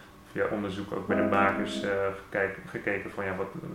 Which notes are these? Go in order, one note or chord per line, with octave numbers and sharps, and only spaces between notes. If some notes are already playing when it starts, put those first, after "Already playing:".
G3 G#3 C4 E4 D#5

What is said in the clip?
via onderzoek ook bij de makers uh, gekeken, gekeken van ja, wat,